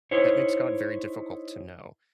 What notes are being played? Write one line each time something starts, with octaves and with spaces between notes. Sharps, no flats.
D#4 E4 C5 C#5